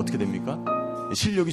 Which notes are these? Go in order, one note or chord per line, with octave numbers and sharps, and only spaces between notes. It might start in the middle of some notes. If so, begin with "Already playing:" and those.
Already playing: A#2 F3
D#5 D#6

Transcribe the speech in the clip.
어떻게 됩니까? 실력이